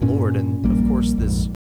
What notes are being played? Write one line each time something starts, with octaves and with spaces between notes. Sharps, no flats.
G2 A#2 C#4
A#1 G3 A#3
A#1 F2 G#2